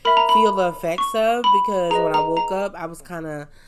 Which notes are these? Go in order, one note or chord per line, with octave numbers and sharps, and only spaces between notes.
A#4 E5 B5
A#5
B5
C#6
B5
G#4 B4 D#5 A#5
A#5
A#5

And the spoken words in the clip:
feel the effects of because when I woke up, I was kind of